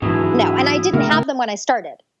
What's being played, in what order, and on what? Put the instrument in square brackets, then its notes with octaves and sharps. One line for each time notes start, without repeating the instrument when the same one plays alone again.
[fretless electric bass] G#2 E3 [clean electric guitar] B2 F#3 G#3 [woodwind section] D4 E4 G#4
[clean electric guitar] A2 [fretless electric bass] C#3 B3 D4 [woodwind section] A#4